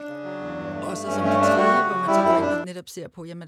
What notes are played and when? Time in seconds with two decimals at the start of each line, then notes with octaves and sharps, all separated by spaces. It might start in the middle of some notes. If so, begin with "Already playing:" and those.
Already playing: D4
0.09 C#3
0.24 F#3
0.41 E2
0.58 G2
0.74 A3
0.91 G2
1.07 G2 C#4
1.24 A3 C#4
1.41 A3 D4
1.57 G3 F#4
1.74 C#3
1.91 C#3
2.07 G3 E4
2.24 F#2 E4
2.41 D4